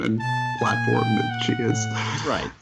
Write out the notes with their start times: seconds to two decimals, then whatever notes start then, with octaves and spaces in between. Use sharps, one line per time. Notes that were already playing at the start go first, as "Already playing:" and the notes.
0.20 B2 A5
0.57 A#2 G#5
0.94 G5
1.30 F#5
1.67 A2 F#5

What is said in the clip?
and platform that she is. Right.